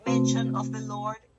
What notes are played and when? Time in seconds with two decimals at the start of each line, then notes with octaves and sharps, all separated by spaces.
0.06 C3 A3 B3 C4 F#4 B4